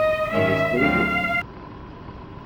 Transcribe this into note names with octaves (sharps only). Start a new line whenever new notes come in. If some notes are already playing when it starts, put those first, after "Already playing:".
Already playing: D#5
G#2 D#3 G#3 C#4 E5
D2 D3 F#3 A3 C4 F5